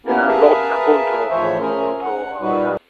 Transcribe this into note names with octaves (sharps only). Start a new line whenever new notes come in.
A#3 B3 C#4 E4 G4 A#4
G#4 A#4 B4 E5 F5 A5
A2 E3 F3 C5 C#5 E5
C#4 G#4 A#4
F#5
A#2 G3 D#4 F#4 B4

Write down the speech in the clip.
della lotta contro, uh, contro uh, la,